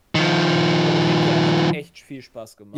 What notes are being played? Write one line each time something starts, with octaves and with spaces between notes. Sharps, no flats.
D#3 F3